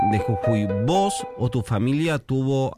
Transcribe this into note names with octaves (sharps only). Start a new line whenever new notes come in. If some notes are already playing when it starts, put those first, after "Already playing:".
Already playing: G5
B4
D#5
B4
G5
B4